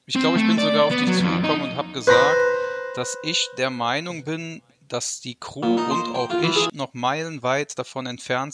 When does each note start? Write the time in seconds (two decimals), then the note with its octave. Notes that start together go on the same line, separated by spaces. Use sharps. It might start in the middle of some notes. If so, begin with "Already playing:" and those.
0.16 C4
0.36 A3
0.58 D5
0.91 B3
1.08 F#3
1.20 F2
1.44 D#4
2.07 B4 C5 A#5 B5
5.63 A#2
5.77 D#4
5.91 C5
6.15 G5
6.30 F4
6.43 E3
6.56 G#4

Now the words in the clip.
Ich glaube, ich bin sogar auf dich zugekommen und habe gesagt, dass ich der Meinung bin, dass die Crew und auch ich noch meilenweit davon entfernt